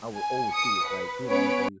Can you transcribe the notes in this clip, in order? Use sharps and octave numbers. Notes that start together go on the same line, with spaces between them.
G#5
D#6 C#7
B4
B3 C#4 B4 C#5 D7